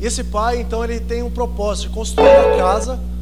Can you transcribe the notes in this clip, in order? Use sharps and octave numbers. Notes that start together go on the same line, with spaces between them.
A4 B4 C#5 A5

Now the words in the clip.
Esse pai, então, ele tem um propósito de construir a casa